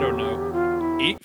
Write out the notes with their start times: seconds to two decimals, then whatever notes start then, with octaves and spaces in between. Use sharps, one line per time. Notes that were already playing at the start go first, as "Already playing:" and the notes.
Already playing: E1 E2 D3 G4
0.52 F4
0.80 E4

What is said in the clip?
don't know, eight